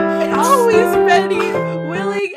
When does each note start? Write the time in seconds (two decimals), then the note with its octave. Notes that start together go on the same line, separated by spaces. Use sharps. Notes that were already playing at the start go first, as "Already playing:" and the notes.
Already playing: G3 E4
0.31 G3
0.73 G3 F4
0.93 G4
1.14 G3
1.34 A4
1.54 E3 C5
1.95 G3